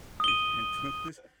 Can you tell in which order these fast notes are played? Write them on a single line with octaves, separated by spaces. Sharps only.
D#6 G7 D#7